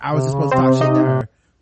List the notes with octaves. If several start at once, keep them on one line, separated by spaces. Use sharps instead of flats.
C3
C#3
C3 C4 C5
D#4 D#5